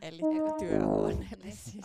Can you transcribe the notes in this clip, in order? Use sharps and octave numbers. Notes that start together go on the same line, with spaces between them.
D#4
G#1